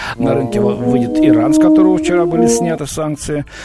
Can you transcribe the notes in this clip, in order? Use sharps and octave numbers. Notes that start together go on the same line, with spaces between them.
A#2
G#3
B3
D#4
D#4
F4
A#3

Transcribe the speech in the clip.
на рынке выйдет Иран, с которого вчера были сняты санкции